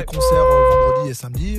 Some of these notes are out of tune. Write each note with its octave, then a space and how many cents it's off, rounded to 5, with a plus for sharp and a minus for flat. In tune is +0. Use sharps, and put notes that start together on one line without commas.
C5 -30